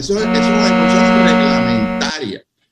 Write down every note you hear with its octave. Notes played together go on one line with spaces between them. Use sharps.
F#3 A#3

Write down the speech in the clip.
Eso, es- eso es una disposición reglamentaria.